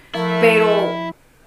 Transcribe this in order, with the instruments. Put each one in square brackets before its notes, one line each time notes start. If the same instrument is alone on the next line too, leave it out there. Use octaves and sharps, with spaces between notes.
[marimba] F3 [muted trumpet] A3 [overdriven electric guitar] E4 [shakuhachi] A#4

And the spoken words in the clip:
Pero